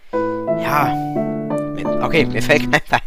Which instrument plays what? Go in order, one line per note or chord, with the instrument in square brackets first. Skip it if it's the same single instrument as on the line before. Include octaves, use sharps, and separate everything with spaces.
[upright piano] A2 B4
E3 A3 E5
D3 F#5
A3 E5
D3 D5
A3 D5
B2
B3